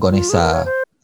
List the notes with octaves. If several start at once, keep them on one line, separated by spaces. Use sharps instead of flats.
F4
G#4
A#4
C#5
C5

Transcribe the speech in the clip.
con esa,